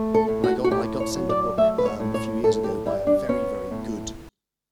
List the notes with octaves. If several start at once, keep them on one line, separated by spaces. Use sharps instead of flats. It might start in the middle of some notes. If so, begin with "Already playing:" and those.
Already playing: A3
A4
A2
F#4
F#4
A2 G4
C#5
F#3
D5
A3 E5
B4
C#5
A2
C#5
A2 A4
G4
G3 E4
D4
B3 C#4
A2